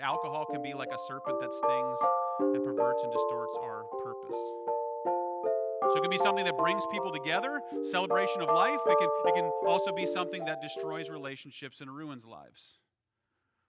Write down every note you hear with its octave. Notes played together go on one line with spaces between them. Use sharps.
A#4 F5 A5 C6
D4 A4 D5 F5
C5 F5 C6
E4 G4 D5 A5 D6
A#4 D5 A5 D6
C5 F5 A5 D6
D4 G4 C5
A#4 D5 A5
F4 A4 D5 A5 C6
A#4 F5 A5
G4 C5 G5 C6
F4 A#4 D5 A5
A#4 D5 A5
F4 C5 F5 A5
A4 C5 E5
G4 C5 G5 D6
G4 C5 F5 A5
E4 A#4 E5 A5 C6
G4 C5 F5 A#5 D6
F4 A#4 F5 A5
D4 G4 A#4
A#4 D5 F5 A5 D6
A#4 E5 A5 D6
A4 D5 A5 D6
A4 C5 F5 A5
G4 D5 A5
D4 F4 A4 D5
A#4 E5 G5
G4 A#4 E5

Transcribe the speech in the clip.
Alcohol can be like a serpent that stings and perverts and distorts our purpose. So it can be something that brings people together, celebration of life. It can, it can also be something that destroys relationships and ruins lives.